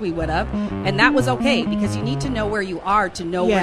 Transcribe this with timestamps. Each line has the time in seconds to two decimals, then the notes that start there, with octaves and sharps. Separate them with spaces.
0.20 C2
0.53 G#3
0.70 G2
0.85 C#3
1.01 D4
1.20 B2
1.40 A#3
1.66 G#3
1.86 G#2
2.03 C#3
2.23 G#1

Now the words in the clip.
we would have, and that was okay because you need to know where you are to know Yeah.